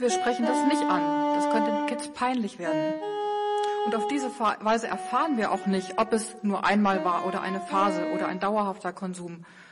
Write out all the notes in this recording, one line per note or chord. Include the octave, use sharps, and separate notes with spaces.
F#4
D#4
D4
D#4
G#4
F#4
D#4
F4
D4
D#4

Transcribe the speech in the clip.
wir sprechen das nicht an. Das könnte den Kids peinlich werden. Und auf diese Weise erfahren wir auch nicht, ob es nur einmal war oder eine Phase oder ein dauerhafter Konsum